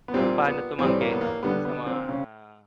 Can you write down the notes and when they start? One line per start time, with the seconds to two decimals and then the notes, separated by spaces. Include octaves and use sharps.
0.08 B3
0.14 A#2 G3 C4
0.45 B3
0.79 A2 E3 G3 C4
1.01 A#3
1.12 B3
1.21 A#3
1.43 D3 G3 B3
1.65 B3
1.87 C4
2.09 C#3